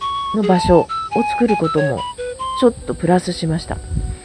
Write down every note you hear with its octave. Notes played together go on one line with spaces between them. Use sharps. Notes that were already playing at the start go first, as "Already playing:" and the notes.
C#6
G#4
A5
E6
G#5
G#5
E6
C#5
B5
B4
C6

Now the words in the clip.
の場所を作ることもちょっとプラスしました。